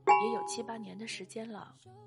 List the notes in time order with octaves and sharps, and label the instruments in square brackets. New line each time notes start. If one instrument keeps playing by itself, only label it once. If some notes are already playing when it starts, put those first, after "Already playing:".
[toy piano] G4 G#5 B5